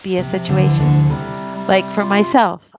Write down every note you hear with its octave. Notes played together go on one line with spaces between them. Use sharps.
C3 F3
D2 D3
E3
D2 D3
C3 G3
G3
F4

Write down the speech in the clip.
be a situation. Like for myself,